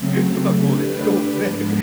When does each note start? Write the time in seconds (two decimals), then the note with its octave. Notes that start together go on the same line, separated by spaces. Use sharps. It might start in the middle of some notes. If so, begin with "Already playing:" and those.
Already playing: C#3 F#3 A3 C4
0.51 A3 D4 G4 B4
1.40 G#2 F3 G#3 B3 D4